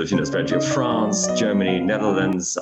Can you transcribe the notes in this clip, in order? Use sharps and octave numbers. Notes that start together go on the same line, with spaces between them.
C#3 C5
D5
D#4 D#5
D5
F#3 D5
D5
B3 D#5
C#3 F5
F#5
G#5
D#4 G5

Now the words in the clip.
of you know strategy of France, Germany, Netherlands,